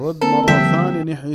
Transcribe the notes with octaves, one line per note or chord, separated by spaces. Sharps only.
A#3 C4 A4 A#4
D3 F3 G3 E5 G5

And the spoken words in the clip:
ونرد مرة ثانية نحيي